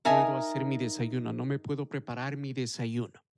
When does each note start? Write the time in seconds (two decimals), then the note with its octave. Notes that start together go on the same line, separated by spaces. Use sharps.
0.05 D#4 A#4 E5 G#5